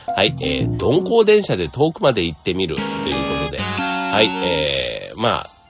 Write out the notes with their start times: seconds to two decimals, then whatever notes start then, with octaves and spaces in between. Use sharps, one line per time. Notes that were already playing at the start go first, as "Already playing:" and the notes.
0.08 F5
0.27 F1
0.43 C4
0.60 A#1
0.79 C6
0.96 F#3
2.78 D#2 G#3 C#4 A#4 B4
3.12 G#4 D5
3.59 G2 F#3 G#3
3.79 C#4 F5 G5 A5
4.34 A#4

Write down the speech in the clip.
はい、えー、鈍行電車で遠くまで行ってみるということで。はい、えー、まあ、